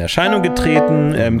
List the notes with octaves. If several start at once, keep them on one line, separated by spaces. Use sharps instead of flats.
B3 D5 F5 A5 F6
A4 D5 F#5 A5 C#6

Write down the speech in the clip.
Erscheinung getreten. Ähm,